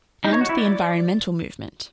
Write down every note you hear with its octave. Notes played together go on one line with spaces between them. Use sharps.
D#4
C#5
F#4
E4
D5